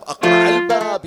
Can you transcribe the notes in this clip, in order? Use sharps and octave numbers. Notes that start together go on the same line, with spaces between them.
F3 A3 F4
A#3
A3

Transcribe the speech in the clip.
أقرع الباب